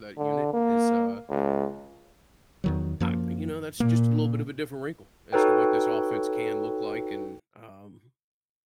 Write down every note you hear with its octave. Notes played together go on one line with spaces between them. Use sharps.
D3
A#3
C#2
E2 D#3 F#3
F#2 F3 A#3
A#2 A#3
D#4 F#4 A4 B4 C#5 G5